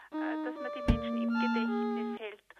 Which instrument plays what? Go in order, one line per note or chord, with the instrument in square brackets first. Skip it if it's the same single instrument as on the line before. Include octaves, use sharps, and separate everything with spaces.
[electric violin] D#4
D5
[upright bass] A#3
[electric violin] A5 F6
G#4